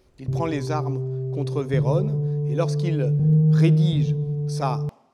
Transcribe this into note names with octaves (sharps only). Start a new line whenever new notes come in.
C3
D3
D#3
D3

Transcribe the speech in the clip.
Il prend les armes contre Vérone et lorsqu'il rédige sa